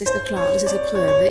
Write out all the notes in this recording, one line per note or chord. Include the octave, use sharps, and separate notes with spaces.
C5
C#5
D5
C#5
C#5